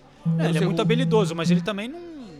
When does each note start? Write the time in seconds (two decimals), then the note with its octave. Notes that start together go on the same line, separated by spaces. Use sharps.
0.25 E3
0.84 E3
1.45 F3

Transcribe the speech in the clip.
É, eu ele é sei, muito o- habilidoso, mas ele também não,